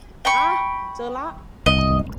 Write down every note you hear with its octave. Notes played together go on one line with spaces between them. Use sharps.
G5 B5 C#6
C2 D#5